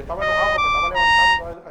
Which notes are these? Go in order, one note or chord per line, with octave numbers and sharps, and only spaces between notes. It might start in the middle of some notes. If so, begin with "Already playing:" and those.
D#5
D6
A#5